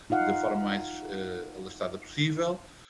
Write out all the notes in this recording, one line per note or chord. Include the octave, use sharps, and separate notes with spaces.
D#4 F4 F5 F#5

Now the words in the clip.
da forma mais uh, alastada possível,